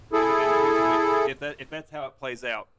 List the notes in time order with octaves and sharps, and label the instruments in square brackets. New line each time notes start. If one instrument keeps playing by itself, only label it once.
[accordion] E4 G#4 A4